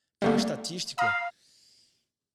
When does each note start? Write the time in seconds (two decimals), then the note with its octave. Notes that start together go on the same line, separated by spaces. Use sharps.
0.22 G3 A3 A#3
0.98 F5 A#5 D#6